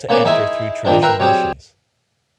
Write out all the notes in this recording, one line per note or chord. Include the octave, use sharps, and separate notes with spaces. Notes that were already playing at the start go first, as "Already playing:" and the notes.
C#3 A#3 B3 C5 D5 G#5
D#4 E4 G#4 E5 G#5 C6
A#2 D#3 F3 C4 D4
A#4 B4 E5 G5 A#5 C6
F#3 G3 C4 G#4 C5